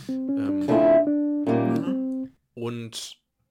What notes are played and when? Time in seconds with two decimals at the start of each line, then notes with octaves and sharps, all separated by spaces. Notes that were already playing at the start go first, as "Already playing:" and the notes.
0.09 C4
0.29 C#4
0.49 D4
0.68 C#3 F3 A3 C4 D4 E4
1.07 D4
1.46 A#2 G3 A#3 C#4 D#4
1.87 C4